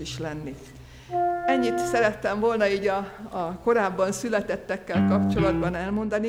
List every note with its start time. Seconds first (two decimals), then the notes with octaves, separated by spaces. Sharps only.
1.11 F4
4.95 G2
5.38 E3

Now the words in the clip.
is lenni. Ennyit szerettem volna így a, a korábban születettekkel kapcsolatban elmondani.